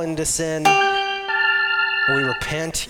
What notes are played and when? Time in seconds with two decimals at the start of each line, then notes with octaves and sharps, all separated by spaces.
0.65 G4
0.81 G6
1.28 A5 F6